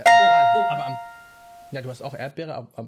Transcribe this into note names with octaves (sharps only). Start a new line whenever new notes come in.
F5 A#5